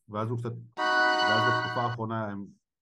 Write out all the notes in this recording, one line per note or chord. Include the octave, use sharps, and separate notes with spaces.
D#4 F#4 B5 F#6